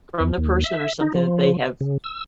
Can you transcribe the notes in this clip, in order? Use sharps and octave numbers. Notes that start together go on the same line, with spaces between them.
E2
D#2
E5
D#4
F3
C#3
E6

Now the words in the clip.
from the person or something that they have